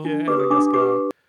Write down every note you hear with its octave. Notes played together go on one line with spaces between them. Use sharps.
D4
G4 B4 D6
D#6
D4 D6
G4 B4 D6